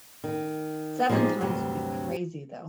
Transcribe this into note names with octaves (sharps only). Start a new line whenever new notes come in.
D#3
F3 G#3 B3 D#4 G4
D2 G2 C3 F#3